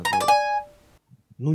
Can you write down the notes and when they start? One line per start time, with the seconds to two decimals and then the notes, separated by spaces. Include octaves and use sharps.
0.05 A#5
0.13 G#5
0.21 D5
0.28 G#5